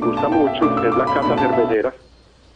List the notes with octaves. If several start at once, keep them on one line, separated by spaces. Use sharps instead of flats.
B2 A3 D4 D6
A5
G5
E5
B2 A3 D4 D6
E6
D6
B5
B2 A3 D4 B5
A5
E5